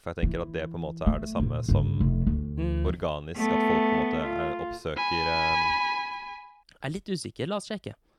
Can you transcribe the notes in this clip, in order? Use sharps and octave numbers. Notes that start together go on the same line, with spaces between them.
E3
A3
E2 A#2
F#1 G2
F1
D2
A3 B3
F4
G#5 B5